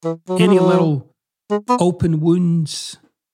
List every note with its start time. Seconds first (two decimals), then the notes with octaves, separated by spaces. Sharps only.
0.05 E3
0.29 F#3
0.40 A3
0.46 G#3
0.53 F#3
1.51 G#3
1.69 B3